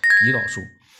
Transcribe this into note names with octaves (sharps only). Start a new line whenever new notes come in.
A#6
G#6
A#6